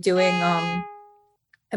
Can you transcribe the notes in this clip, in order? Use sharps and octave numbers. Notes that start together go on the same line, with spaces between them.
G#4